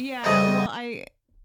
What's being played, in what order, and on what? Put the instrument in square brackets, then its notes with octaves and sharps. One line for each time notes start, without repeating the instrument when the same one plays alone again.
[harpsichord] F2 C#3 E3 G3 C4 [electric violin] D#5